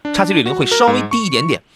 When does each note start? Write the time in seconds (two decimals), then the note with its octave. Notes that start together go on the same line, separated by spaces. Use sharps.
0.05 D4
0.46 F#4
0.71 A#4
0.87 G#2
1.11 C#6